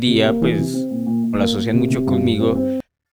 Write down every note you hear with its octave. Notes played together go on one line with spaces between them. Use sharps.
C3
A#3
E3
C3
C4
A#2
A#2
A#2
A#3
A#3
C3
C3
G2
G2
C4
C4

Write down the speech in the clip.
día, pues, lo asocian mucho conmigo,